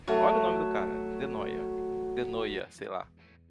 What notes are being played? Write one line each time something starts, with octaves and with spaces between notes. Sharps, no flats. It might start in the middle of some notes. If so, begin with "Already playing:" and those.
F#3 A3